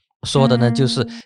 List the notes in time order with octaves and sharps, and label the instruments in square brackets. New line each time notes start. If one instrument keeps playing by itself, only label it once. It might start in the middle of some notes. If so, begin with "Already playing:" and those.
[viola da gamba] A#3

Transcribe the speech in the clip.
说的呢，就是